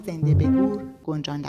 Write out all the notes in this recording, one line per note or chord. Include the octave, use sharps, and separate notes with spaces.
D3
F#2
C4